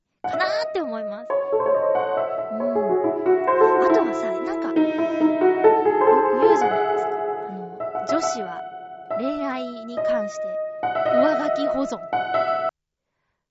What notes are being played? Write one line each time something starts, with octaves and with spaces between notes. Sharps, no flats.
F#5
E5
D#5
C#5
A4
C5
C#5
D#5
F#5
E5
E5
C#5
G#4
F#4
E4
F#4
C5
A4
F#4
E4
D#4
E4
D#4
F#4
A4
G#4
C5
A4
A4
G#4
F#5
E5
F#5
E5
F#5
E5
F#5
E5
D#5
F#5
E5
D#5
E5
F#5
E5